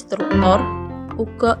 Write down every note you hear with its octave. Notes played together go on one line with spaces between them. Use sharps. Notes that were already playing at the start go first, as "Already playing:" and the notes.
D#4
G3
F#3
F3